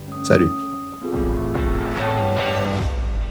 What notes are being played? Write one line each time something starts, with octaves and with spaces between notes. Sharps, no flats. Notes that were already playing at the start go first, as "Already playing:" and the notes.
C#4 D#6
B3 C4 F4 G#4 A4
C#5 F#5 G5 A5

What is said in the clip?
Salut.